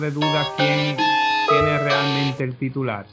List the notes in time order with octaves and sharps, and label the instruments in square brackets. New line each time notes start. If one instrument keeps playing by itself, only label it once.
[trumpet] G4 [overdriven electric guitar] C#5 [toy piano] D#5 A#5
[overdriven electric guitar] G3 [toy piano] C#4 C5
[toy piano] D#4 [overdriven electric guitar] G#4 [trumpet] A5
[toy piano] A4 A#4 [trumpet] E5
[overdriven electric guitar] F#4 A4 [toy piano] C#5 D6